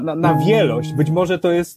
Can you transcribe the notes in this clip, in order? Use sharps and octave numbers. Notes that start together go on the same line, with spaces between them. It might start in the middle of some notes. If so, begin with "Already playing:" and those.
D#3 G#5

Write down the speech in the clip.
na, na wielość. Być może to jest